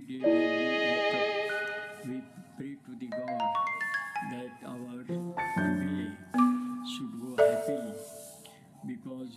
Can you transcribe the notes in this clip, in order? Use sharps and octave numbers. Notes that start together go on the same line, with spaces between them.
E4 G#4 D5 D#5
F#6
D#5
F5
A#5
C#6
C7
A6
G#6
G#5
F3
A5 A6 C#7
F#2 D4 G6
B3 D6
A4 D5 E5